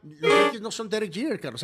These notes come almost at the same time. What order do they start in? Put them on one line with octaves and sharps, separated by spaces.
A#4 G#4 C#4 D4